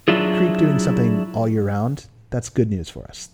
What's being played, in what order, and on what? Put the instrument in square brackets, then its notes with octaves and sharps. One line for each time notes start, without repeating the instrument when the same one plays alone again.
[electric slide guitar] F#3 D4 E4 F4 G#4